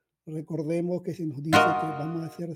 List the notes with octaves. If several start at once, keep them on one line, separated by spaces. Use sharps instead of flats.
F4 F#4 A#4 D#5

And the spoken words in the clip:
Recordemos que se nos dice que vamos a ser